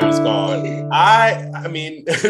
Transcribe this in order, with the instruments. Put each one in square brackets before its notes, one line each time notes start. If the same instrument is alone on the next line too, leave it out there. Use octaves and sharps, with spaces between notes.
[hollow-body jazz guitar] D3 [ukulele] E4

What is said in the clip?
was gone. I I mean,